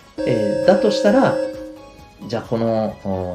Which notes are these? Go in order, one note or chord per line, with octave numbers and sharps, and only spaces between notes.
D#4 C5 C#5